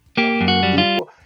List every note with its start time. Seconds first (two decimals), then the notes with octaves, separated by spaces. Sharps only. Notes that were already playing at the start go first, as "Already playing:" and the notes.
0.17 A#3 G4
0.41 F#2
0.48 F#4
0.63 G3
0.78 F4